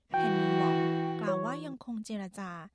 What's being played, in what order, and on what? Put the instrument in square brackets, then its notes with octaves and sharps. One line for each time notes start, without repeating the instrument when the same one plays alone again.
[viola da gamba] E3 F#4 [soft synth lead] G5
[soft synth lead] C#5